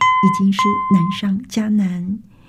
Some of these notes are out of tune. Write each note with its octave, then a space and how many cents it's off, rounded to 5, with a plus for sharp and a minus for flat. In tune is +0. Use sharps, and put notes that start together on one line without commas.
C6 -40
C6 -20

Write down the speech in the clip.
已经是难上加难，